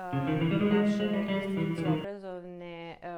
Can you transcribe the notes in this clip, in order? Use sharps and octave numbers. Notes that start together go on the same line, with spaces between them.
C#3
D#3
E3
G3
G#3
G#3
G#3
G3
G3
E3
E3
D#3